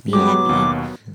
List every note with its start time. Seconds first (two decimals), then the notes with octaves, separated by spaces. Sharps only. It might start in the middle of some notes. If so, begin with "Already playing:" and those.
0.13 F#3 G#3 B3 G4 D6
0.49 D#2 B2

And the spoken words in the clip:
Be Yeah. happy.